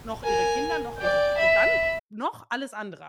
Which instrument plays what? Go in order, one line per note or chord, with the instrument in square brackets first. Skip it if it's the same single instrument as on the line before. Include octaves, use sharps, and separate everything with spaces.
[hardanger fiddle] A#4 G#5
D5 G5
E5 B5